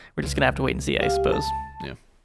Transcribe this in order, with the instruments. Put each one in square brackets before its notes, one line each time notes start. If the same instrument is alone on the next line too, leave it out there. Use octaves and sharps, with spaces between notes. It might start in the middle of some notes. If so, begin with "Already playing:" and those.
[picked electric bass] C#2
[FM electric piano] G4 F5
A5